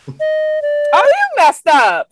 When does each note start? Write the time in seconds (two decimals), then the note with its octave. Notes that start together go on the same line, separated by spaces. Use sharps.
0.20 D#5
0.62 D5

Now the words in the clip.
Oh, you messed up.